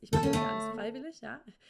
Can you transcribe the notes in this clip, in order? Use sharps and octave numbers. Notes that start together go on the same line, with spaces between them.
A4
C#4
A3